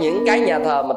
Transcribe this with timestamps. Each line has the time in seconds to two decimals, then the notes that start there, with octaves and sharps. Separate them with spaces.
0.04 D4
0.07 B3
0.11 A#4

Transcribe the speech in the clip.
những cái nhà thờ mà